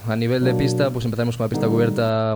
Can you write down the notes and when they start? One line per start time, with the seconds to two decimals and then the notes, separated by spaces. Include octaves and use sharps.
0.41 B2 F#3 A#3 D4
1.54 D3 G3 B3 D#4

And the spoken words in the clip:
a nivel de pista, pues empezaremos con la pista cubierta